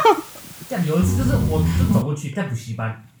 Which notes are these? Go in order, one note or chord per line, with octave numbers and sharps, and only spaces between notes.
F#2
G#1 B2
G1 D2 G2 A#2
E2
F2 B2
A#2 G3 A3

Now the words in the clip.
干，有一次就是我就走过去在补习班，